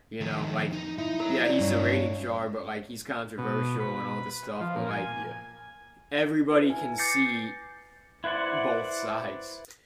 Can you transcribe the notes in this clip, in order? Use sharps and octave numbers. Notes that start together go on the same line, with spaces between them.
F2 D#3
D#4
D#4 E4
A#4 C#5 A#5
C#4 D#4 D5
G2 C#5
B2
B4
F3
A#2
G#5
E4 B4
G#5
D6 G6 A6 A#6 C7 C#7
E4 B4 C5 D5 F#5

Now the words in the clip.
You know, like yeah, he's a rating star, but like he's controversial and all this stuff. But like Yeah. everybody can see both sides.